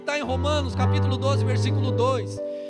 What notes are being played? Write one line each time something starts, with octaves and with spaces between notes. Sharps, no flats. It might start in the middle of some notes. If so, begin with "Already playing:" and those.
F2
G2
G#2